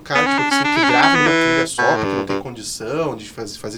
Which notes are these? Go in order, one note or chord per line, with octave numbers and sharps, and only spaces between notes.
B3
C#4
D4
C#4
D4
E4
C#4
D4
C#4
B3
E3
B2
A2
G2
G2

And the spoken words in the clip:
cara, tipo assim, que grava numa trilha só, porque não tem condição de faz- fazer